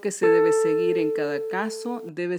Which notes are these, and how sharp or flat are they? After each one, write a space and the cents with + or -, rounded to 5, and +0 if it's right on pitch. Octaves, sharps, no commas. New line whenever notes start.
A4 +10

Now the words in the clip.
que se debe seguir en cada caso debe